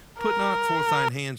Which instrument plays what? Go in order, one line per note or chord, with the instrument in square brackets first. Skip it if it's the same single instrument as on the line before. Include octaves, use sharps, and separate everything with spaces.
[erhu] A#4